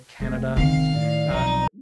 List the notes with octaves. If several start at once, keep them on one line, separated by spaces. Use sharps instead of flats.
F1 G#3 A3
D#3 C4 F5
A2 D5
B1 F2 D#4